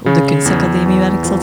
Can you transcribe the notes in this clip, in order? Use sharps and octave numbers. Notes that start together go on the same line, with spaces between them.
C#3
E2
E2
F3